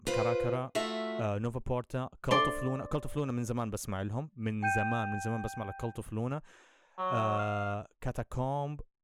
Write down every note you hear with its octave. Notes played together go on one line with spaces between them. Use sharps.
F4 B4 C5
A3 F4 F#4 E5
D5 C6
G5 G6 D#7
F#3
F5